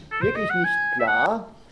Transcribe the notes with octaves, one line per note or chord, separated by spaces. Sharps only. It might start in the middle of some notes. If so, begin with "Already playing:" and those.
A4
C5
D#5
F#5
G#5
E5
F#5